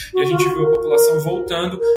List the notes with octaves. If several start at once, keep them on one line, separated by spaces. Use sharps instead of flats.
F#4
F4
F#4
A#4
A#4
A#4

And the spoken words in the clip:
e a gente viu a população voltando